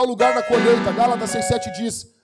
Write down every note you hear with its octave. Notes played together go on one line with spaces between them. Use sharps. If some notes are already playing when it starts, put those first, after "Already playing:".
D#5 A#5 E6 G#6 B6 C7
E3 F#3 G3 A3 B3 E4
C#5 F#5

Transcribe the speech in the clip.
o lugar da colheita. Gálatas 6,7 diz: